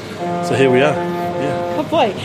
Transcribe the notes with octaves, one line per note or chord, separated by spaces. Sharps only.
F3
F3
F3
F3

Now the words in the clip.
So here we are. Yeah. Oh boy.